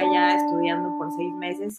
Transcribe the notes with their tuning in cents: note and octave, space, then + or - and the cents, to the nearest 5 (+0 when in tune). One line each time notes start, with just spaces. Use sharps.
D4 +10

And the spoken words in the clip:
allá estudiando por seis meses